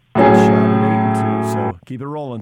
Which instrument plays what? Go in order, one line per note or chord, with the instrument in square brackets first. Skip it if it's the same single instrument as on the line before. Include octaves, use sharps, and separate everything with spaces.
[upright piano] A2 F#3 C#4 G#4